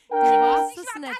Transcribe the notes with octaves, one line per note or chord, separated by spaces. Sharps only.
D4 A#4 G5